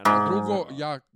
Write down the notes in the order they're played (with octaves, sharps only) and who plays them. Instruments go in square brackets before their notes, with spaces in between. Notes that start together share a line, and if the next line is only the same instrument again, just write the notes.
[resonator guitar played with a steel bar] G#2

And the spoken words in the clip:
A Nemoj me drugo, zajebavati. ja